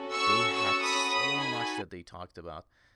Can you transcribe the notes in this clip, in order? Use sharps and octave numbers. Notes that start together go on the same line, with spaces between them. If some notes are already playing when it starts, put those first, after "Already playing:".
Already playing: C#4 F#4 A4
C#6 E6
C#6 E6
B5 D#6
B5 D#6
D#4 F#4 A4 G#5 B5